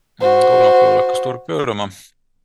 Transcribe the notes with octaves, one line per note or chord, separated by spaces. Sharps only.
F#4 C5